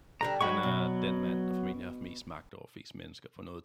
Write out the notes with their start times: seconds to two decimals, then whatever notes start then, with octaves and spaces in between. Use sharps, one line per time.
0.21 D3 G3 D4 A#5
0.41 F#3 G#3 F#4 B5 C#6
0.63 B2